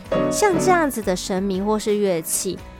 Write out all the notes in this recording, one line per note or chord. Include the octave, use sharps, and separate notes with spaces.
D3 F#3 B3 D4 C#5 D#5
D3 F#3 B3 D4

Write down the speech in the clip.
像这样子的神明或是乐器。